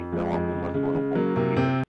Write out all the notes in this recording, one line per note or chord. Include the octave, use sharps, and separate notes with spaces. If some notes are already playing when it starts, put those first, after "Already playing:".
Already playing: F2
F3 G#3
F2 G#3
C#3
C#3
C#3
F#3 A#3
C3 A#3
C3 C4